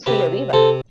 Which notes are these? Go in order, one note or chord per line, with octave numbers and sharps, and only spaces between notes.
C3 G4 B4
C3 A4 C5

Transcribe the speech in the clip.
sigue viva.